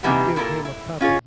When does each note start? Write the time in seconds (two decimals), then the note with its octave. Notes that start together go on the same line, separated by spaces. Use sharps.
0.03 C3 D#3 E3 G3 A#3 B3
0.36 A#2 E4 F4 A4 A#4
0.65 E4
1.01 C#4 F4 G#4 C#5